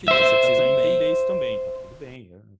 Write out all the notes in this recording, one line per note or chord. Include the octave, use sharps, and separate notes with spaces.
C5 E5